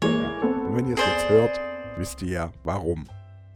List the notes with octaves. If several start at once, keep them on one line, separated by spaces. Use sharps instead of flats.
E3 G#3 A#3 C#5
B3 C4 A4
G#4 C5 D5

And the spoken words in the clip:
Ja. Und wenn ihr es jetzt hört, wisst ihr ja, warum